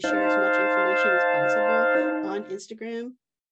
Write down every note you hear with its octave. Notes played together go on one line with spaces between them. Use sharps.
D#4 C5 F5 A5